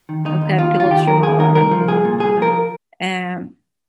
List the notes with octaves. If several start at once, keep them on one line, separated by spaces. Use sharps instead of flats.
D#3
D#3 D#4
D#2
D#2 F4
D#3
F4
D#3 G4
D#2 A#4
D#2 G#4
D#3 A#4
C2 A#4
F3
C2 G#4
A#2
C2 G#4
F3
A#4